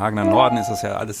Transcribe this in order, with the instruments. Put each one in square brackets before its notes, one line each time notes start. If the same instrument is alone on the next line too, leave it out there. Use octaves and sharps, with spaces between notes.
[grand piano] E4
E5
G#5
F5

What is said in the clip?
Hagener Norden ist das ja alles